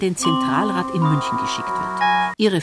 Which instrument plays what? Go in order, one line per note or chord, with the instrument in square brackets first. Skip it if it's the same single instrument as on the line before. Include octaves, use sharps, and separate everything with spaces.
[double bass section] C4 [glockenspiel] C6 D6
[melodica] E4 F#4 A#4 [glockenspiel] B5 D#6
[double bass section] F#3
[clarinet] G#5 [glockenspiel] A#6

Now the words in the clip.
den Zentralrat in München geschickt wird. Ihre